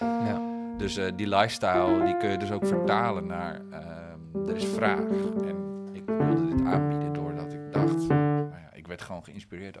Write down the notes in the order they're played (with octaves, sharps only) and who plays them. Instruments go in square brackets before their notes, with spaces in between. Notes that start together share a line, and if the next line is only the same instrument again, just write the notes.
[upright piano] A#3
F4
E4
F4
G3
F3
G3
G3
A3
G3
A3
G3
A3
G3
A3
G3
A3
D3
E3
C3
D3
D3
E3
D3